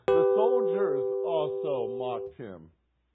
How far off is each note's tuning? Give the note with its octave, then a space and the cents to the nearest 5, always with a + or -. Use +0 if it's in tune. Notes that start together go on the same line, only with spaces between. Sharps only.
G4 +0 B4 +20